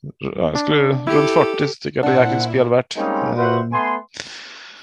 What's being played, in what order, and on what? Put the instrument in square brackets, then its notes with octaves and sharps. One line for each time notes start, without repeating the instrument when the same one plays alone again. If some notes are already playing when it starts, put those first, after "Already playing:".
[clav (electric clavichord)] D4
[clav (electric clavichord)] E4 [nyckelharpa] G4 A4
[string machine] A#2 E4 [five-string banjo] C4 D4 [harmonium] F#5
[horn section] G3 G#3 A#3 C4 C#4 D#4
F4 F#4 B4 C5 E5 F#5
A3 B3 G#5 C6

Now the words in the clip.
jag skulle runt 40 så tycker jag det är jäkligt spelvärt. Eh,